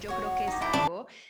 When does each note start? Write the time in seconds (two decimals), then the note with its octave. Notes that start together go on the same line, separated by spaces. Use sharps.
0.08 F#4 C#5
0.47 D#4 G4
0.61 E4 G5 D6
0.73 D4